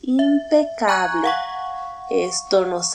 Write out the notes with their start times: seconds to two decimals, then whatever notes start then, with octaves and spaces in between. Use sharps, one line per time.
0.19 E5
0.88 G#5 A#5 C#6 F#6 G#6
1.24 F5 F#5 C#6